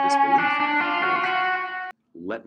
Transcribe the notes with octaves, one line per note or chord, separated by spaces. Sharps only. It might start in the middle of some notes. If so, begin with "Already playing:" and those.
Already playing: C#4
D4
D4
F4
F#4
F4
F#4